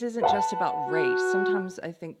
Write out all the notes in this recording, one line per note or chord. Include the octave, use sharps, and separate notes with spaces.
B4 F#5 A5
F#4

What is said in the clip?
isn't just about race. Sometimes I think